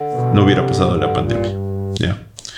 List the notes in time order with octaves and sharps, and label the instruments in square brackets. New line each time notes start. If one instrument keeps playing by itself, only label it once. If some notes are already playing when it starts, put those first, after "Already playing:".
Already playing: [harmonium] D3
[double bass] B2
C3
[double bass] G2 [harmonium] D3
[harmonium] A#2